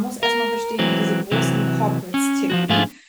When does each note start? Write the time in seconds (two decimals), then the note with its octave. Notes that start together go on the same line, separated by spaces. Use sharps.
0.23 A#4
0.79 E3 F#3 C4
1.31 C3 E3 F#3
2.14 C#4
2.50 F3 G#3 F#4
2.69 G#2 F3 A3 F4 G#4